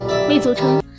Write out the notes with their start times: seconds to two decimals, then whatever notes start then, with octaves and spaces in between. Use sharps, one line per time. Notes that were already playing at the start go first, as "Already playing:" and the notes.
Already playing: B1 A#2 G3
0.09 D5 E5
0.56 D#3 G3